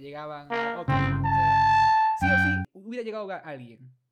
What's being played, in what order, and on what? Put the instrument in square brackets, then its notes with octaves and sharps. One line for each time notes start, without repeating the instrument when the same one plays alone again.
[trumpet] A#3
[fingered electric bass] G1 C#3 [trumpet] C4
[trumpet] A5
[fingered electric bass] F#2 [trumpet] G5